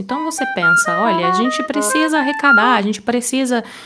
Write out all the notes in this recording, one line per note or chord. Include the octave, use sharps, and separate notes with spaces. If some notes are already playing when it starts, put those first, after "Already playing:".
B5
G5
F6
D#5
E4
F#4
D#5
G#3
C5
A5
F6
G#4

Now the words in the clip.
Então você pensa, olha, a gente precisa arrecadar, a gente precisa